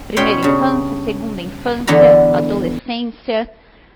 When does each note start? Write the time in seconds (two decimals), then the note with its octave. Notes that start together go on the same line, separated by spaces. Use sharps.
0.16 B2 C#4 B4 C#5 G5 C6
0.42 G2 C#3
1.87 E2 D3 E3 B3 B4 A#5